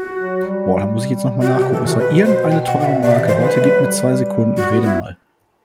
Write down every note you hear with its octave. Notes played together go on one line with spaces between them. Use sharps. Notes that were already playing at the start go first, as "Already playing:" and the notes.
Already playing: F#4
F#3
G3
F#4
B2 G4
C3 G4
E3 A4
C3 F#4
B2 B4
C5
B2 G5
F#5
F#5
E5
C3 D5
E5
D5
E3
C5
D3 B4
A3
G3
F#3
G3
G3
G3 F#4
B3
E4